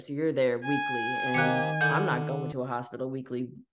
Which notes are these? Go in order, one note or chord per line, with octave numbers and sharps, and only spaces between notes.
G#5
D#3 A#3 C4 G4 F#6 C#7
D3 F#5 G6